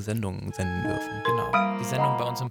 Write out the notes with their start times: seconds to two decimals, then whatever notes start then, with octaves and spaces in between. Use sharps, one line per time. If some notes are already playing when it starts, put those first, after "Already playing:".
0.51 A4 G#5 G#6
0.84 D#4
1.25 A#4 C6
1.53 F3 G3 A#3 F5 B5 D#6 D7
1.98 D#5 F#5 A#5 B5